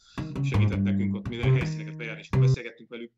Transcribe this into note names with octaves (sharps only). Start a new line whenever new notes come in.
D#3
C#3
G#2
G2
A#2
C3
D#3
C3